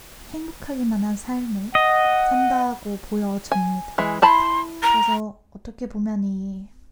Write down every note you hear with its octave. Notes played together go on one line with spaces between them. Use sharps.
D#5 F#5
G#5
E3 G#3
E4 A5 B5 C6
A#5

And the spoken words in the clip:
행복하기만 한 삶을 산다고 보여집니다. 그래서 어떻게 보면 이